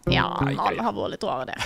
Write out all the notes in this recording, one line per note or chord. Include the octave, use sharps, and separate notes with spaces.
C2 C3 F3
C#3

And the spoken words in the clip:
ja, alle har vært litt rare der.